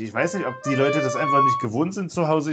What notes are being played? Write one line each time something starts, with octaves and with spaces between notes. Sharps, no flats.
C5
D5
C#6